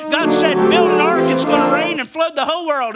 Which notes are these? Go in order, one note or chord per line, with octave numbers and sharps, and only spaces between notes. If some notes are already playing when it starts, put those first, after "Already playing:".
Already playing: D#4
D3 F#3 A#3 D4
D3 F#3 A3 C4 G4 A4
F#3 A3 D4 F#4 G#4
E3 A3 C4 F4 G4
D3 F3 A#3 D4 D#4 F4